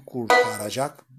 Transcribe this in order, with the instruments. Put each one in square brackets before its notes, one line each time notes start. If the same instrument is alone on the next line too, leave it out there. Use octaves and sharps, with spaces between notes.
[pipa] B3